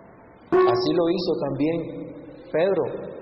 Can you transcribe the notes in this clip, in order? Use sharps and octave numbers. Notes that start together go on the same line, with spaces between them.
F4 F#4